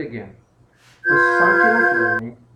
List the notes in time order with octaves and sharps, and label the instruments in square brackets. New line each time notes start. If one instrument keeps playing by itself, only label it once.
[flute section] F4 B4 G6 G#6